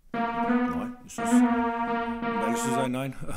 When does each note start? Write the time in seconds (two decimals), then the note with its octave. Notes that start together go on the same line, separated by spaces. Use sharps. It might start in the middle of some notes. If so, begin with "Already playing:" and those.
0.14 A#3
0.44 A#3
0.48 B3
1.18 A#3
1.31 B3
1.44 A#3
1.87 A#3
2.22 A#3